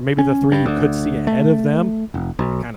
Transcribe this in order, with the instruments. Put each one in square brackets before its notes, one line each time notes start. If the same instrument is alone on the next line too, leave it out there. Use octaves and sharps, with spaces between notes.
[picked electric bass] C#4
G2
D2
A3
F1
B1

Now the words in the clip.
maybe the three you could see ahead of them. I kind